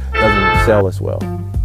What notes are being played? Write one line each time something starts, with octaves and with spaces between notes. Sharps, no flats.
G#2 F3 G#3 A4